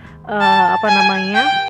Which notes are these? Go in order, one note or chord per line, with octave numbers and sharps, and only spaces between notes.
A5
G#5
G5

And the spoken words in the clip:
uh, apa namanya